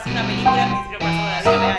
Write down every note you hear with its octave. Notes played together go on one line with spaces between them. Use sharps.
B2 G3
G5 C6
E3 E5 G#5
G2 A#4 E5 D#6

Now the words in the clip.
hacer una película, me inspiro para hacerlo en la vida Sí, vos real.